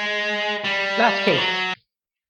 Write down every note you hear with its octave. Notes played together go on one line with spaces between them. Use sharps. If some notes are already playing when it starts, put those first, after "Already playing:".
Already playing: G#3
G3
F3
F#3